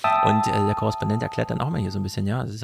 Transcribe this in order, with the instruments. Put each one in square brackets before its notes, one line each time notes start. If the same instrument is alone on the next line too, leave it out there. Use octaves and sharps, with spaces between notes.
[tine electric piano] E5 G5 A5 D#6 E6